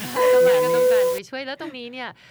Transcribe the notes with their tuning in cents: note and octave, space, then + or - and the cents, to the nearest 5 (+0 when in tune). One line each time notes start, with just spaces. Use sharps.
B4 +30 B5 +35